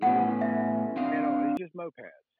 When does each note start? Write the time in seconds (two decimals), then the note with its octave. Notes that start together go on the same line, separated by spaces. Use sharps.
0.02 A2 B3 C#4 F#5
0.41 E5
0.97 C4 D4 F5